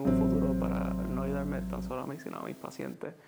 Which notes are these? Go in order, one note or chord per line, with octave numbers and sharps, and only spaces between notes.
A1 C3 F#3 C4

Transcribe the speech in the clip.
un futuro para no ayudarme tan solo a mí, sino a mis pacientes.